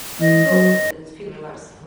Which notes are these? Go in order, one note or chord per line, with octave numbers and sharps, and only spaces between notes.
E3 D#5
F#3